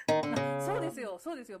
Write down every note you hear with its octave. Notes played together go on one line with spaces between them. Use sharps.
D#3
D3
C#3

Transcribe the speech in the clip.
あ、そうですよ、そうですよ。